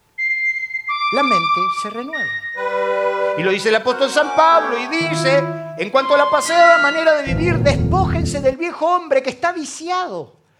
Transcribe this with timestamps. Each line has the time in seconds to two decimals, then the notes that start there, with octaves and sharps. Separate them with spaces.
0.18 C7
0.88 D6
2.13 A#6
2.56 G3 B4
3.89 F#4 A#4 C5 F#5
4.22 C#4 D6
4.51 A3 B3 G4 C#5 G5
5.01 D#3 E4 F4
5.99 C6
6.47 F6 B6
7.27 G#1 C#2 E3 F3
7.47 C#2 A#2 D#3 F#3
7.64 D#1 B1 F2